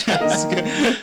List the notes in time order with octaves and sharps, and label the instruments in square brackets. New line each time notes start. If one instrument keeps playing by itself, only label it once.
[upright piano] F5
A#3 D#5
D#3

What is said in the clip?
Just go,